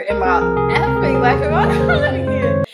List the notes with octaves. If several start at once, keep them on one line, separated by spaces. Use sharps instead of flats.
C2 A#4
C4 G#4
F3 A#4
C3 G#4
C#2 A#4
C4 A#4
G#4
F#3
C3 G#4
D#2
D#2
G#4
F#3 A#4
C#3 C5
F#2
C4
G#3 C5
D#3 C#5